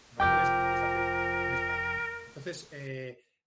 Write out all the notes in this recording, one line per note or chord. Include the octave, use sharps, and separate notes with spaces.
F1 F2 F3 A#4 G5 D6 G6